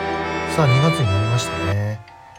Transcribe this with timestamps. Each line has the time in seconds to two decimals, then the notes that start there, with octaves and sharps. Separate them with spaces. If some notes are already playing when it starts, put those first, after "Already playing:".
Already playing: E2 E3 G3 G4
0.22 A4
0.64 D5
1.06 E2 E3 G3 E5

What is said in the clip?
さあ2月になりましたね、